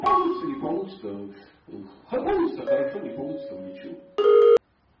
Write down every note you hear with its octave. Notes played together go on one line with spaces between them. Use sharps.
C#6
C#5
G#4
A#4
A#4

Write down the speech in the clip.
получится, не получится. Получится хорошо, не получится ничего.